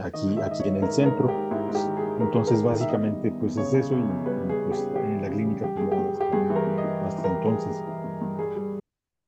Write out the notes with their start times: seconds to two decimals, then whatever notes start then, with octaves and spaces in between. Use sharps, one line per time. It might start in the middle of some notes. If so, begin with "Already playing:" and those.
0.13 D#3 D#5
0.31 G#2
0.37 E5
0.48 D#3 D#5
0.60 C#5
0.66 G#2
0.82 G#2 A#4
1.00 G#2
1.06 A#4
1.17 G#2
1.28 G4
1.34 G#2
1.51 G#2 E4
1.69 G#2
1.75 G4
1.86 D#3
1.97 G#4
2.03 D#3
2.20 D#3 A#4
2.35 D#3 G#4
2.47 A#4
2.55 G#2
2.72 D#3
2.81 E5
2.89 E2 D#5
3.07 G3
3.24 E2
3.40 E2
3.57 C#3 C#5
3.75 C#3
3.92 E2
4.09 E2
4.26 G3 B4
4.43 E2
4.49 G#4
4.61 E2
4.72 G4
4.78 C#3
4.95 C#3 G4
5.12 E3
5.29 C#3
5.47 G3
5.64 G3 G4
5.77 G2 G#4
5.92 G4
5.98 G2
6.15 G3
6.21 G4
6.32 G2 G#4
6.50 E3
6.56 A#4
6.67 G2
6.78 D#5
6.84 E3
7.01 G3
7.18 E3
7.24 A#4
7.36 G3
7.47 G#4
7.53 G3
7.70 G2
7.87 E3
8.04 G2
8.21 G2
8.39 G3 G#4
8.56 G3